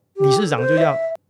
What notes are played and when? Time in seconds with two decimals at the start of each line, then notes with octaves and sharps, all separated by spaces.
0.17 G4
0.37 A4
0.58 C5
0.77 E5